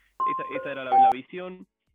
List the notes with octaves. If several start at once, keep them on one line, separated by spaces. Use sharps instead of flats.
C6
C5
G5